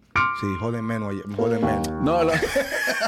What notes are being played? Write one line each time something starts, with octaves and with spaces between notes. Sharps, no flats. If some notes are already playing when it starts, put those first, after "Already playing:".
C6 D6 F6 C#7 D7
A#3
D#2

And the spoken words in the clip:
Sí, joden menos, joden menos. No, lo,